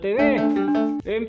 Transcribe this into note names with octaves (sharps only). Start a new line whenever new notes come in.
A3 D4
A3
D4
G3
D4
A3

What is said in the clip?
TV. En